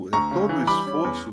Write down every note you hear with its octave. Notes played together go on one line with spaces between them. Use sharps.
D2 A#5 C#6
C#3
E3
G3 B5 D6
C#4
E2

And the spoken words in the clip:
é todo o esforço